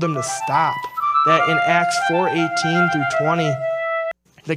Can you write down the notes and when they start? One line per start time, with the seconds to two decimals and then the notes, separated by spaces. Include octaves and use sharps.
0.03 D6
0.14 E5
0.28 G5
0.40 A5
0.53 B5
0.97 E6
1.01 D6
1.13 E6
1.26 D6
1.38 F5
1.95 F5
2.01 G5
2.13 A5
2.25 G5
2.37 F5
2.50 F5
2.62 G5
2.74 F5
2.87 G5
2.99 F5
3.12 E5
3.23 F5
3.36 F5
3.44 E5
3.59 E5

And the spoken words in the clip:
them to stop. That in Acts 4 18 through 20, the